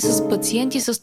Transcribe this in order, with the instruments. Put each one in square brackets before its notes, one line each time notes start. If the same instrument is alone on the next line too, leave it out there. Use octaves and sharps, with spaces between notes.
[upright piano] C#3 G#3 D#4 A4